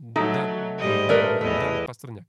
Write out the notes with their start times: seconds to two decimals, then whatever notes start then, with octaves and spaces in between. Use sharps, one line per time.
0.16 F#3 A3 D#4
0.78 G#2 G3 D#5
1.09 A3 A#4 B4 D5
1.41 E2 E3 A3 D#5